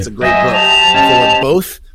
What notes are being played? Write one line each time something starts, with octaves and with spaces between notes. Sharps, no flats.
F#3 C5 D#5 E5 G#5
G4 A5 F7
C#4 C5 D#5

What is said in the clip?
it's a great book for both